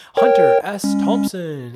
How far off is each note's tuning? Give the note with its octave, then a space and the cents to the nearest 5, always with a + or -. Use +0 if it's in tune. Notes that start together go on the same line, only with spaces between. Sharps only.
A#4 +0 C#5 -15 G5 +0
G#3 -45 C#4 +0